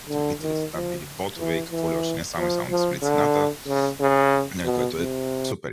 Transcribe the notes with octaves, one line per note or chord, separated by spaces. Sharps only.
D3
D#3
F3
E3
E3
F3
F3
D3
C#3
C#3
B2
C3